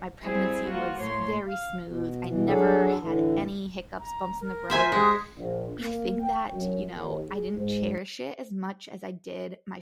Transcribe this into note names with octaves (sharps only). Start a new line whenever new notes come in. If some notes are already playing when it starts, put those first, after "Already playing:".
G3 C4 E4 G#4
A#3 F4 F#4
A2 C#5 C6
F5
B2
B2 E3
F#3 D4 F#4 G#4 A4
A2 D3 E3
A#5
A#4
C5 E5 G#5
G#3 G4 D#6 F#6
A#1
A#3
G5
F#2
D#2
G#4
G#2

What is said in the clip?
My pregnancy was very smooth. I never had any hiccups, bumps in the road. I think that, you know, I didn't cherish it as much as I did my